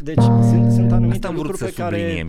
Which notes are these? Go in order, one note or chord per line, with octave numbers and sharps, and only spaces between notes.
A#2 G3 A#3